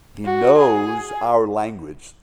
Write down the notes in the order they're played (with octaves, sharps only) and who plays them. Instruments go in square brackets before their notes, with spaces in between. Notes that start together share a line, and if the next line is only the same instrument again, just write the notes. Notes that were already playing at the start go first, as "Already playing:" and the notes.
[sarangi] F#4
G#4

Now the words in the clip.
he knows our language.